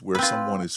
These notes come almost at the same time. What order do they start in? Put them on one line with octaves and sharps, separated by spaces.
B4 C4 F4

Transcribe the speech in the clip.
where someone is